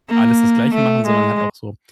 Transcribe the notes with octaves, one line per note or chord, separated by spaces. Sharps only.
A#3
A3
G#3